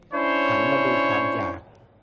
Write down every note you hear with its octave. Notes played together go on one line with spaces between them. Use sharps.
C#4 D4 E4 C5 C#5